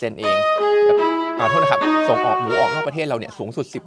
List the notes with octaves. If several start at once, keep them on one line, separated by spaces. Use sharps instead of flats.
D#5
G#4
E4
C#5
D#4
F#4
A#4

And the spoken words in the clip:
เองแล้วอ่าโทษนะครับ ส่งออกหมูออกนอกประเทศเราเนี่ยสูงสุด